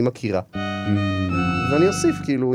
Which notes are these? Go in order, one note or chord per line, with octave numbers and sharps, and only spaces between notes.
G2 D#5 F#5
D#5
G1 F3 C#4 F#5 E6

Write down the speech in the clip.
מכירה. Mm. ואני אוסיף, כאילו,